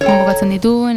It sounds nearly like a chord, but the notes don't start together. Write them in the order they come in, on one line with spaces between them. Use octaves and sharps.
C#5 A4 G5 A#5